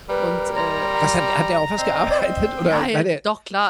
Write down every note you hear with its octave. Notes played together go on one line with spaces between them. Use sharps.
G3 A#4 B4
A#5 C6
C4 D5 D#5